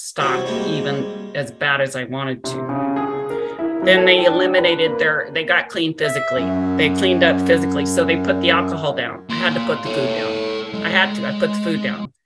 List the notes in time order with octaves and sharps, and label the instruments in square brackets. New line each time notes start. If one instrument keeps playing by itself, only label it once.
[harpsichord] C3 E3 F#3 G3 B3
G3 G#3 A#3 C4
[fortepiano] C3
C#3
G#4
A#4
E4
F#3
A4
G5
D4
B4
A#3
[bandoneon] E5
F#2
[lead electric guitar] A#3 C6
A4 C#5
G#3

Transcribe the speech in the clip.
stop even as bad as I wanted to. Then they eliminated their, they got clean physically. They cleaned up physically. So they put the alcohol down. I had to put the food down. I had to. I put the food down.